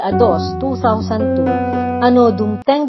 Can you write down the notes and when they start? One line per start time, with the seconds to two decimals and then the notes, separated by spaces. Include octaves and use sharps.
0.11 F#2 F#4
0.30 F#2
0.47 E2
0.66 F#2
0.84 F#2
1.01 F#2
1.20 C4
1.46 B3
1.73 B3
2.26 G2